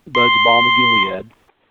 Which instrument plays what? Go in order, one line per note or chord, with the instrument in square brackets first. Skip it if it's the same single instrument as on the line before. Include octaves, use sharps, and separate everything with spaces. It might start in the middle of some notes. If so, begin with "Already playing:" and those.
[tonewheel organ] C6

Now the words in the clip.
buds of balm of Gilead,